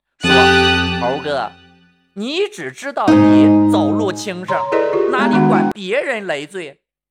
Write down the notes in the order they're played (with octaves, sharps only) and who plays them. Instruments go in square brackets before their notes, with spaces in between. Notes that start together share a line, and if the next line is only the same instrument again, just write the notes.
[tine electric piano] F2 [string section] G4 F#6 [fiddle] A5 D#6
[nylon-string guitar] G#2 D#4
[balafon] C#5 A#5 C6
E4 G#4 A4 B4 D5 D#5
F4 G4
G#3 B3 A#5
D#3 G#3 D4 F#4 F#5
E4 F#5 G5